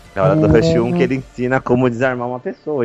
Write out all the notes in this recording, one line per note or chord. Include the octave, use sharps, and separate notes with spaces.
D3
D#3
E3
F#3
F3